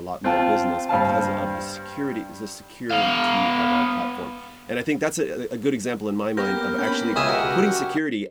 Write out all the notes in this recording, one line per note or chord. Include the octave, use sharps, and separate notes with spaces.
C4 F4 G5 A5
G2 C5 F5 A5
B3 F5
A#3 B3 G4 G5 F6 G6 A#6
C#4 B5 G6
C#2 G#4 E5
F#4 G4 A#4 F#5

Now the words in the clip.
lot more business because of the security the security of our platform and i think that's a, a good example in my mind of actually putting security